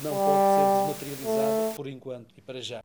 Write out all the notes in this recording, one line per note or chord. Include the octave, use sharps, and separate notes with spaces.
G3
A3